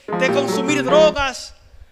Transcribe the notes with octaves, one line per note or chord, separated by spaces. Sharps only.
F3 G#3
A#2 G4
F#3 A3
C3
F3 G#3